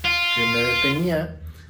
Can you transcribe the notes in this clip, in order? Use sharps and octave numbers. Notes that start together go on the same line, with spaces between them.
F4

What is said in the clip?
que me detenía.